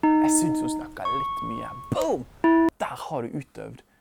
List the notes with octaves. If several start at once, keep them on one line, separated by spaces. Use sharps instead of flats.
D#4
C#6
E4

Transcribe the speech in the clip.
Jeg syns hun snakker litt mye. Boom! Der har du utøvd